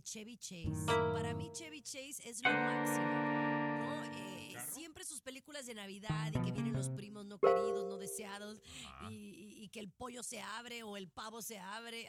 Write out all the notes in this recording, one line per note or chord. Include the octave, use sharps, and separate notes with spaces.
F#2 A2 D#3
A#3 E4
D3 A#3 B4 C5 F#5
D#3
B2 F3
C#3 A#3
C3
G4 A#4 C5 F5